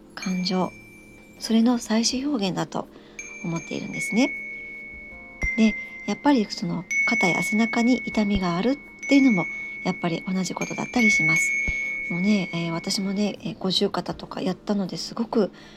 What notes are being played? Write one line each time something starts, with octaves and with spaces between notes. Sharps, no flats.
D7
D7
D7
D7
C#7
C7
C#7
C#7
D7
D7
C#7
D7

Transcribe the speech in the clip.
感情それの最終表現だと思っているんですね。でやっぱりその肩や背中に痛みがあるっていうのもやっぱり同じことだったりします。もね、えー、私もね、え五十肩とかやったのですごく